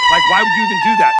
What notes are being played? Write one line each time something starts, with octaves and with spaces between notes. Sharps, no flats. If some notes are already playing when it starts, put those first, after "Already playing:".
Already playing: B5
A#5
A5